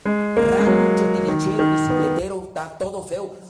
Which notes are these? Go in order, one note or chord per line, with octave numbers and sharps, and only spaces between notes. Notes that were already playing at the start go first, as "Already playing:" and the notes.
G#3
A#3
G#3
F#3
D#3
D#3
B3